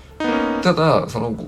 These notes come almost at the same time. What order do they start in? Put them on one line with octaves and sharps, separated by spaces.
D#4 B3 A#3 C#4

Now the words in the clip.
ただその